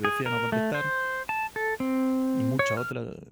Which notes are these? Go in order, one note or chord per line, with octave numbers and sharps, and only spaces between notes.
G#4
A#4
A3
C5
A5
A4
C4
C#5
F6